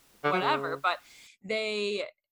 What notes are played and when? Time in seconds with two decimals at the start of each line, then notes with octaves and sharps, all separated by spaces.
0.24 D3
0.33 F#3
0.42 C#3